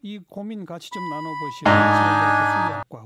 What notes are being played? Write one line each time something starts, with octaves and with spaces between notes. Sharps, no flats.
B5
G#2 D4 D#4 D#5 G#5 A#5